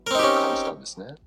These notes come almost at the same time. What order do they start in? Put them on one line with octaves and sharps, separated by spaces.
A#4 C4 D#4 G4 C#4